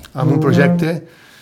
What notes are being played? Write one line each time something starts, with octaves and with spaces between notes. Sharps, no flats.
D#3
F3